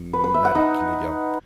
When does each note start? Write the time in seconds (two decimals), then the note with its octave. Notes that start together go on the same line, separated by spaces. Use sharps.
0.13 B4
0.24 B4
0.34 E5
0.45 F#5
0.55 D#4